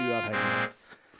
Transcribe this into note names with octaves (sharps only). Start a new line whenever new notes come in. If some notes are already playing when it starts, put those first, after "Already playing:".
Already playing: F4
A#2 G#3 C4